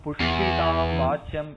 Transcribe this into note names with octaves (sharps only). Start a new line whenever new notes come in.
E2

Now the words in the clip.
புஷ்பிதாம் வாச்சம்